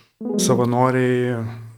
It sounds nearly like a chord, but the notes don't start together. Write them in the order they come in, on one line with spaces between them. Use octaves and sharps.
A3 B3 G#4 G#3 F#3